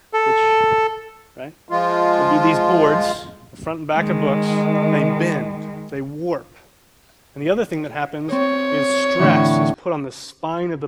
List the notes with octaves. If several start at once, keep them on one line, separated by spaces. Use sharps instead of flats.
A4
F3 G#3 F4
D#3 G#3
C4 C#5
A2 D3 E3